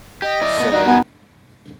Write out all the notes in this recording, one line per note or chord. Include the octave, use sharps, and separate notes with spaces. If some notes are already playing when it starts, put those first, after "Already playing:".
G4 D#5
E4 D5
A3 B3
D#4 F#4 A#4
B3 G#5